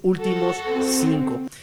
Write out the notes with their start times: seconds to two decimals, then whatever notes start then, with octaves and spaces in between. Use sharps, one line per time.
0.18 F#4 A4
0.67 C4